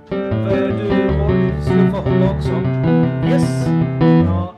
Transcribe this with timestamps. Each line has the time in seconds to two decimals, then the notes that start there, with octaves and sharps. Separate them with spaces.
0.12 G3 C4
0.31 A2
0.51 G3 C4
0.70 A2
0.90 G3 C4
1.09 D2
1.29 C3 F#3
1.48 D2
1.67 C3 F#3
1.87 D2
2.06 C3 F#3
2.25 D2
2.45 C3 F#3
2.65 C3
2.84 E3 B3
3.03 C3
3.23 E3 B3
3.43 C3
3.61 E3 B3
3.81 C3
4.01 E3 B3
4.20 F#2